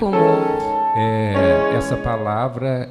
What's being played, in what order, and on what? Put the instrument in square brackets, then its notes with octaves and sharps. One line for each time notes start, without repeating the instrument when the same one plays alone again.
[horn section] D#3 G#3 C#4 [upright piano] A4
[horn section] E3 G#3 C#4 [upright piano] C#5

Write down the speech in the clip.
comum. É, essa palavra